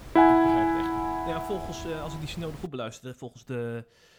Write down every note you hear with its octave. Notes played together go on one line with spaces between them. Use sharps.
E4 F#5 G#5